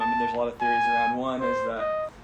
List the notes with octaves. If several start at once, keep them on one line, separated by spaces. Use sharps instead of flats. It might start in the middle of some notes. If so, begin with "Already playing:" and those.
Already playing: A5
G#5
C5
D#5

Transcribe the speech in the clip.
I mean, there's a lot of theories around. One is that